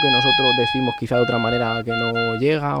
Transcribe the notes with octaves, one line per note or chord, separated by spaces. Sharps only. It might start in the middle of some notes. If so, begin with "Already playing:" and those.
Already playing: G#5
F5
F5
F5